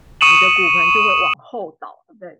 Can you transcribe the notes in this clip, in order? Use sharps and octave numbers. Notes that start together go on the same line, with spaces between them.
C#6 D#6 C#7 D#7 E7 F#7